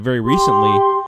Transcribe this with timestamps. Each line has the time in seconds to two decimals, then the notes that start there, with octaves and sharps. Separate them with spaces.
0.24 G4 C6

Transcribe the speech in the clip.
very recently